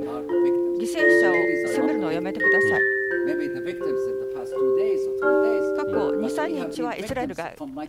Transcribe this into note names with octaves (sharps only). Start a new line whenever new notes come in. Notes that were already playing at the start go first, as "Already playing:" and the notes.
Already playing: D4 A4 C5
F4 C5
F4 A4 D5 A#6
C7
D#4 A4 C5
G4 C5 A#6
A6
F4 C5 G6
G4 C5
G4 C5
D#4 G4 D5 F6
D4 A4 C5